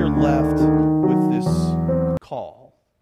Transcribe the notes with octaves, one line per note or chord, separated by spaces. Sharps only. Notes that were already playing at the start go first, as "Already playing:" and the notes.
Already playing: D2
D#3
D#3
F#3
E2
C4